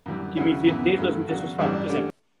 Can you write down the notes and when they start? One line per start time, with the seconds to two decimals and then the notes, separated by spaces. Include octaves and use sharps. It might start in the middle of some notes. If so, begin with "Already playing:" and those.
0.06 F#2 E3 G3
0.36 D2 C#3 F#3 C#4 E4
0.67 F#2 E3 B3
0.98 G2 F#3 A3
1.29 E2 C#3 F#3
1.58 A1 G2 E3 G3 D4
1.89 D3 A3 C#4 G4